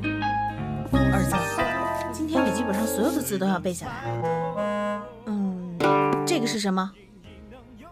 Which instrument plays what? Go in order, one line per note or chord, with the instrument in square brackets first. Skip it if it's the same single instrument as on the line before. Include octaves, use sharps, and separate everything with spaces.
[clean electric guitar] D#4
G#5
D2
[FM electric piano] C2 C#4 D#5 G#6 A#6
G4 A#4 D5 A5 D#6 G6
E4 F4 D#5 G5 A5 B5
C4 D#4 A4 C#5 G#5 F6
[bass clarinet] A#2
E3
G#3
[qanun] D3 G3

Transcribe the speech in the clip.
儿子，今天笔记本上所有的字都要背下来啊。嗯，这个是什么？